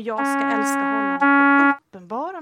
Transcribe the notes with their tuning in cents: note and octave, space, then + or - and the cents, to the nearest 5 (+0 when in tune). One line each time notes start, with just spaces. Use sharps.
C#4 +0
C#4 +20